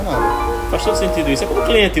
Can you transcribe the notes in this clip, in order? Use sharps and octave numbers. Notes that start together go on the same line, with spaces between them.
A#3 D4 F4 B4
G#5
B5
D6
A#3 D#4
A#3 D#4 D6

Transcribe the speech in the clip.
é nada. Faz todo sentido isso. É como cliente,